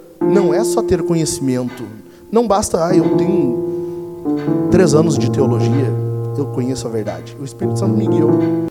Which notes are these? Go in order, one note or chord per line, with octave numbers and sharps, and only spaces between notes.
F3
E3
F3
E3
D3
E3
A2
A2
A#2
A#2
A#2
A#2
A2
F3
E3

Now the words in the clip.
não é só ter conhecimento. Não basta, ah, eu tenho três anos de teologia, eu conheço a verdade. O Espírito Santo me guiou.